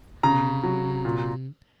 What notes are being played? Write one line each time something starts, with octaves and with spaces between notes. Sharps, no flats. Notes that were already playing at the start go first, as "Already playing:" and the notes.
C#3 A#5
F#3
A#2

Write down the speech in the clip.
嗯，